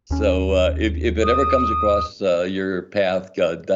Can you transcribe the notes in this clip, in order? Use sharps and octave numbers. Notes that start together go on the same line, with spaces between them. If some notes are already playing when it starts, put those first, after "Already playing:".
D#2 C#4
D#6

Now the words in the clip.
So uh, if, if it ever comes across uh, your path, uh,